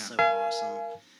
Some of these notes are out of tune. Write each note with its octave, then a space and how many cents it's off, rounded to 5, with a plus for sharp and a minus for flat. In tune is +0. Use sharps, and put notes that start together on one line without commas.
A#4 +0 F5 -35 G#5 +20